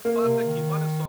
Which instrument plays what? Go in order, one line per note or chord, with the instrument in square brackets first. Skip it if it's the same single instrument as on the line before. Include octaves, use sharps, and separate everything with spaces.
[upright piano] A#3
[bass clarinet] C3
D#3